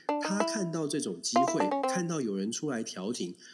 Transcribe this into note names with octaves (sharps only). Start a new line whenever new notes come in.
D4
D#4
E4
F4
E4
D4
C#4
C4